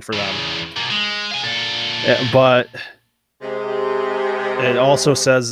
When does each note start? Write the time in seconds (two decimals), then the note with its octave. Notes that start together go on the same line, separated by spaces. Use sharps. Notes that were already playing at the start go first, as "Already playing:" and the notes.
0.13 E2 C#3
0.77 B2 A#3
0.91 G#3
1.32 F5 G#5
1.44 A#2 A4
3.41 C3 G#3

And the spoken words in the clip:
for them. Eh, but it also says